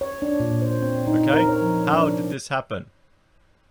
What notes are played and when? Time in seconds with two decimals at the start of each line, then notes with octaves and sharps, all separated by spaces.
0.01 C#5
0.22 D4
0.40 A#2
0.62 C5
0.83 C4
1.07 D#4
1.33 A#4
1.49 C#5
1.62 F3
1.93 D4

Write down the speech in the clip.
Okay? How did this happen?